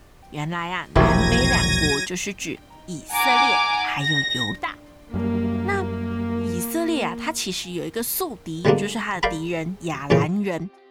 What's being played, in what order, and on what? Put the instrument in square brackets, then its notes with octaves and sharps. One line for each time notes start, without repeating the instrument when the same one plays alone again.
[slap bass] E1 A#1 [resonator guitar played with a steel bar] F#3 E4 G4 [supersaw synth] G#6 A#6 D#7
[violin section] F#5 G#5 A#5 D6
A#6
[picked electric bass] F#2 G3 [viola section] A#3
[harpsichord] B2 D3 G3 G#3 A#3 D4
A#4 D5 F5 G5 A#5 B5
F2 A#2 C#3 E3 C#4 G5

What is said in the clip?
原来啊，南北两国就是指以色列还有犹大。那以色列啊，它其实有一个宿敌，就是他的敌人亚兰人。